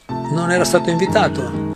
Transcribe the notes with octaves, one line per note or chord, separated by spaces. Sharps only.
C3 F3 A3 A5
A#5
G#5
C3 F3 A3 G#5
A5
A5
F#2 D#3 G#3 A#5
D#3 G#3